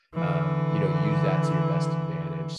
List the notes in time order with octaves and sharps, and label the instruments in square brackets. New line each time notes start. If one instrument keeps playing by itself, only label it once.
[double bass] D3 E3